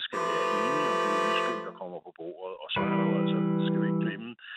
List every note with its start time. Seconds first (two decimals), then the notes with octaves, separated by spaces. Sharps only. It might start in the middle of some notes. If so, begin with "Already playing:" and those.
0.13 F3 A3 G4 B4
2.76 E3 G3 B4